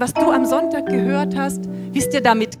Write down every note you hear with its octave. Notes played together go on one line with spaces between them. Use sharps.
C#4 E4 D#5 E5 A5 A#5
E5
F#3 G4
B4